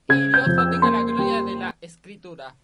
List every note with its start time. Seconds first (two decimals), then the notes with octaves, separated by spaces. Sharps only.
0.09 C#3 G#6
0.34 G6
0.46 F2
0.58 E6
0.82 A#3 C6
1.19 G3